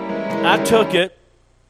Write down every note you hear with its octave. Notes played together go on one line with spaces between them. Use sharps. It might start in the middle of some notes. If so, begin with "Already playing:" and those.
Already playing: G3 A#3 C#4 E4 A#4
E3 G#3
E3 G#3
D#3 G3
D#3 G3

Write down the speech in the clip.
I took it